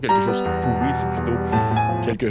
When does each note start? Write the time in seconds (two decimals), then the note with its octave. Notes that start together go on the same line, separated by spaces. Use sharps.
0.09 G3 A#5
0.27 B3
0.45 E2
0.63 B2
0.81 B2
0.99 G3
1.17 E2
1.35 G3
1.52 A2 A5
1.71 A2
1.76 G#5
1.89 F3